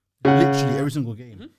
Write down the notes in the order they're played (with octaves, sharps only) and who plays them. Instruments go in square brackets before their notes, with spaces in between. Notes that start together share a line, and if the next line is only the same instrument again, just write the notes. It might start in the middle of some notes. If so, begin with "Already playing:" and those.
[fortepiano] C#3 F#5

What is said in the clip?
Literally every single game.